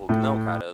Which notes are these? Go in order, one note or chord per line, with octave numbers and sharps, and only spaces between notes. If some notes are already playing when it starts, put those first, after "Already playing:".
A2 A3